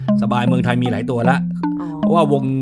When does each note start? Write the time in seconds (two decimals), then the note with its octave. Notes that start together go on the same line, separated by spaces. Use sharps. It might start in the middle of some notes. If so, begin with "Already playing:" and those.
Already playing: C3
0.08 G#3
0.47 F3
0.86 B3
1.25 F3
1.63 D4
2.03 G#3